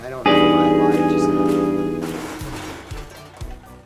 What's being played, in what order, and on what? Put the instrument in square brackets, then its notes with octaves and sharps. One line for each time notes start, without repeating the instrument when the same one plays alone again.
[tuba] E2 [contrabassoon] G2 [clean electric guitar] D#4 B4 D5 [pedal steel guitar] G#4